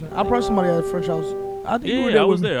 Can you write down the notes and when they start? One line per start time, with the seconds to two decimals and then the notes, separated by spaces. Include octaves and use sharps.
0.10 C3 G3 G4
0.82 B2 G3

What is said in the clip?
saying. I pressed somebody at French house. I think you Yeah, were yeah, there I was there.